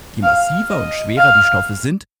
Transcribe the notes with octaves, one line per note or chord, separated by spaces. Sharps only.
F5
D#5
F5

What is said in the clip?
Je massiver und schwerer die Stoffe sind,